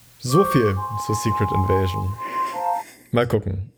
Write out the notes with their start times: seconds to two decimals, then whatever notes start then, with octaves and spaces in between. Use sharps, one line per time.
0.30 C5 C#6 D6
0.75 G#5 C6
2.17 C6
2.53 C5 F5 A5 A#5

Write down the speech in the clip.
So viel zur Secret Invasion. Mal gucken.